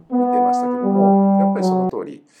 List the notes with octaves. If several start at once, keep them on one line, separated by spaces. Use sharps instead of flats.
B3
G3
F#3